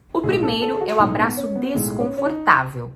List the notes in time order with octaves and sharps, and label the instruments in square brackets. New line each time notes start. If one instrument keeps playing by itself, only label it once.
[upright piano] B1 A2 G#3 G#4
A4
A4
G#4
F#4
B1 A2 G#3 D#4
B3
C#4
B3
B1 A2 G#3
C#4
C#4
D#4